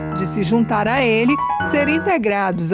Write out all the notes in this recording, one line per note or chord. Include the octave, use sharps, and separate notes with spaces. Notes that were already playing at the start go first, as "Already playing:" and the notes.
Already playing: D#2 D#3
E6
C#6
B5
G#5
F#2 E3 F#6
F#6
G#6
F#6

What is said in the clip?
de se juntar a ele, ser integrados